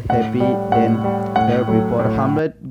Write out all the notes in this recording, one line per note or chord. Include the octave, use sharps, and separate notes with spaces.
A2 F#5
G3
A2 F#5
G3
A2 F#5
F#3 A3
A2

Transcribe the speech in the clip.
happy then here before Hamlet